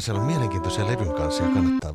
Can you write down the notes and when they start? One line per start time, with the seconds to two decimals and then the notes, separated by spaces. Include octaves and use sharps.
0.11 G3 E4
0.61 F#3
1.06 D4 C5
1.35 C4 C6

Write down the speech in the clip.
siellä on mielenkiintoisia levyn kanssa ja kannattaa